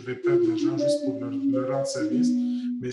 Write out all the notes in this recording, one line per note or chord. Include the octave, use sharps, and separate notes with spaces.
F4
E4
D4
D5
C#4
C5
C#5
D#4
B3